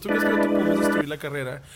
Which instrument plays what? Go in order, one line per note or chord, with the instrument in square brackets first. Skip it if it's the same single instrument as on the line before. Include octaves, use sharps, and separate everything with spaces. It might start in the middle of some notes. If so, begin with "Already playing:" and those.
[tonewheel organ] G#3 D4 E4 B4 D5